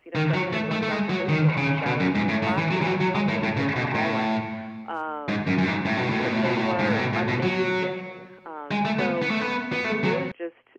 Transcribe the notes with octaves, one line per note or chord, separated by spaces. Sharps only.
D#3
F#3
A3
A3
A3
G#3
F#3
D#3
C#3
B2
F#2
G#2
A2
A2
E3
F#3
E3
F#3
F#3
G#3
A2
A2
C#3
B2
A2
G#2
F#2
F#2
G#2
A2
B2
A2
B2
A2
B2
A2
G#2
A2
B2
A2
B2
F#3
G#3
A3
B3
B3
A3
B3
B3
A3
F#3